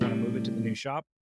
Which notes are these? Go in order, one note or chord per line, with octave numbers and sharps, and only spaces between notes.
A2 C3 G3